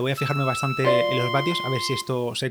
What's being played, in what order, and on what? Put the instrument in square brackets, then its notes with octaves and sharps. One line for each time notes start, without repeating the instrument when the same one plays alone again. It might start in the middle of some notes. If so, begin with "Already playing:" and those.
[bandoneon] E6
[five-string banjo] F4 D5 [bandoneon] C6